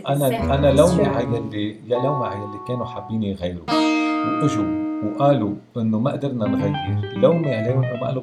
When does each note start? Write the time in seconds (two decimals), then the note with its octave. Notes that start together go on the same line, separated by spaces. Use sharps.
0.38 E2
0.83 C#3
1.95 F#4 A5
3.68 A#3 D#4
6.46 C4
6.59 D3
6.74 G5
6.87 G#2
7.03 G4
7.16 G3
7.32 C5
7.44 E5
7.69 B2
7.83 D#5
7.95 E5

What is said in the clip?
أنا أنا لو مع يلي يا لو مع يلي كانوا حابين يغيروا. وإجوا وقالوا إنه ما قدرنا نغير لومي عليهم إنه ما قالوا